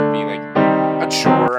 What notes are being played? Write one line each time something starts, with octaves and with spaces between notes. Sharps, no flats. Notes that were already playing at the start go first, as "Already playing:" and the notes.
Already playing: D3 A3 D4
D#3 G3 C4 D#4 G4
D#3 F#3 C4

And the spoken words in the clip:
it be like a chore,